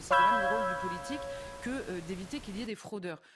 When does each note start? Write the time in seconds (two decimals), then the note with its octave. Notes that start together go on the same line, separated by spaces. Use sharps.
0.11 C#5 F5 B5 E6 G6 G#6